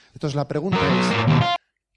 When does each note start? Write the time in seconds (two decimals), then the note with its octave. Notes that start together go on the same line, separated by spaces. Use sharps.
0.73 F#3 A#4
0.90 F#3 B3
1.11 A2 A#3
1.27 D#2 B2
1.41 F4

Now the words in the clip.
Entonces la pregunta es,